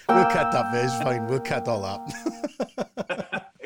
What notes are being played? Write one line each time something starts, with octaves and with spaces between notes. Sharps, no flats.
A#3 G5 E6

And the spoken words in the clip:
We'll cut that bit. It's fine. We'll cut all that.